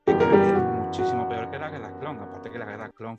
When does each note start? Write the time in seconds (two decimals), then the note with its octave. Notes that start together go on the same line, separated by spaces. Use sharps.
0.07 G1 F#2 E3 G3 G4
0.20 A#4
0.32 G3 G4
0.53 F#4
0.99 F#4